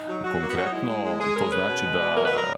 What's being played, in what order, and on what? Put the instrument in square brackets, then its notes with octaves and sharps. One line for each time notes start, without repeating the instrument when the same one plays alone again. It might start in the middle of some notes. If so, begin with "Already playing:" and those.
Already playing: [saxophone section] D#4
F#3
F#3 F#4
F#3 A#3
B3
F#3 C#4
D#4
G#3 E4
G#3
G#3
G#3 G#4
C#3 A#4
C#3 B4
B2
G#3
B2
F#3 A#4
B4
F#3 A#4